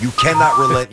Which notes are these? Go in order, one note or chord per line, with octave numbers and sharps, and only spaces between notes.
D#6
A#5
D6